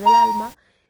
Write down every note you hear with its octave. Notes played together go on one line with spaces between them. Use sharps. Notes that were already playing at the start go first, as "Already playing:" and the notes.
A#5